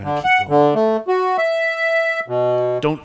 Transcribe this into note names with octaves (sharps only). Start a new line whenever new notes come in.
D3
F#5
D3
A3
F#4
E5
B2